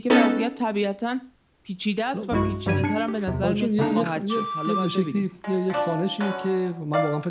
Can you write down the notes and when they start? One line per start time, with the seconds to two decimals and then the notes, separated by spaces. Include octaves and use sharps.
0.10 B3 C#4 D#4 A4
2.32 B1 G2 G#3 E4 F#4
2.66 G2 F#3 G3 G4 G#6 D#7
2.84 D4 G#6 C#7
3.08 G4
3.27 E2 C3
3.79 C#3 A3 A#3 D4 D#4
4.30 D6
5.44 G#3
5.70 F3 D4
6.20 D3 F#3 C#4 B4
6.93 D5 F5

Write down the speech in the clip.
که وضعیت طبیعتا پیچیده است و پیچیده تر هم به نظر میاد خواهد شد. حالا یه, یه خانش اینه که من واقعا فکر